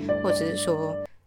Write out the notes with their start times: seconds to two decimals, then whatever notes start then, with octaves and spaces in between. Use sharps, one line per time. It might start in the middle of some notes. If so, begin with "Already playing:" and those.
Already playing: G2 D3 A3 E4
0.09 D5
0.29 D5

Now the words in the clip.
或者是说